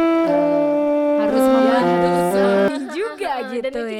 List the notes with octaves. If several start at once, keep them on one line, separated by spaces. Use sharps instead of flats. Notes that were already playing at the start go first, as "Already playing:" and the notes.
Already playing: E4
D4
C4
F3
G3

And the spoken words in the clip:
eh, harus ya membantu harus- suami juga gitu dan itu ya.